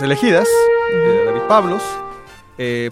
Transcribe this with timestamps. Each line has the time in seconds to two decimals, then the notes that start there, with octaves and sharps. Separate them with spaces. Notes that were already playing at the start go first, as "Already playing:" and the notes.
Already playing: G#4
0.36 A#4
1.26 A#2 F3 A#3 D4 F4 G4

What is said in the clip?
elegidas Ujú. eh, de David Pablos, eh,